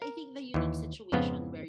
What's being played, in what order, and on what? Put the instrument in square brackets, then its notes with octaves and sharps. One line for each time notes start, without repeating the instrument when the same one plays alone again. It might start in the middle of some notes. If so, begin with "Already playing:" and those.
[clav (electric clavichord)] A#4
D#2 E3
F2 G#2 C#3 F3 B3 F4